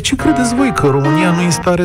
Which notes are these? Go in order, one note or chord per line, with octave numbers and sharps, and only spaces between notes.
C#3
G4
E6
D#4
F2
A#3